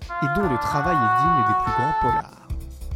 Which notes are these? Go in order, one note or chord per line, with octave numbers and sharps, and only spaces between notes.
F4
D4
F#4
A4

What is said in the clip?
et dont le travail est digne des plus grands polars.